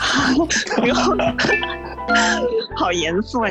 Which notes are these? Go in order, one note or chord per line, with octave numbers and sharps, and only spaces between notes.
B3 E6
F4 A6 D7 E7
A3 C#4 F4 B4 F5 F6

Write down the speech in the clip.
刘，好严肃啊！